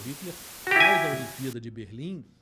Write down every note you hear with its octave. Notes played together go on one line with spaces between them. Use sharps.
E4 F#4 G4 G#5